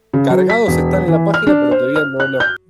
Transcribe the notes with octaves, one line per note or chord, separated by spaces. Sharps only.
C#3
F#3
B6
E1
E3
F6
D4
C5
F6
F#6
G6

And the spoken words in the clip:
cargados están en la página, pero todavía no los,